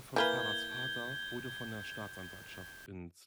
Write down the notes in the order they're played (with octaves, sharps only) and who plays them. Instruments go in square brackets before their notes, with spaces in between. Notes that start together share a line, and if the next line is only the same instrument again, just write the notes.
[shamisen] E3 A#3 B4 [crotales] G6 G#6 G7